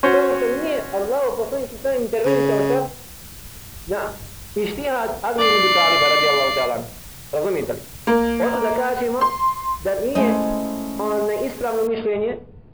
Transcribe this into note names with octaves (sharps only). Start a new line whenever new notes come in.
C#4 F#4 C5 C#5
C#3
D5 C7
A#3
C6
G#3 A3 C#4 E4 C5 D#5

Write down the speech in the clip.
Kao što nije Allahu poslanik sallallahu alaihi intervenisao šta? Na ištihad Ali ibn Abi Talib radijallahu ta'ala. Razumijete li? Oto da kažemo da nije ono ispravno mišljenje